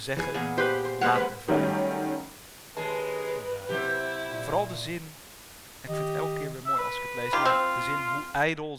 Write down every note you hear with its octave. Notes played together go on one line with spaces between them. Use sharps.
E3 G#4
E2 A#2 B3 G#4
G4 B4 C5
C5
G#3 A#3 B4 C5 F5 F#5
F#2 B4
D#3 F#3 G3 A3 C#4
D#2 G#3 G#4 A#4 B4 A5
C3 F#3 C4 E4 G4
A#2
D#3 G4 D#5
E5
B4
D#3 F4 G4
C4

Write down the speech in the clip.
zeggen: laat me vrij. ja. Vooral de zin, ik vind het elke keer weer mooi als ik het lees, maar de zin hoe ijdel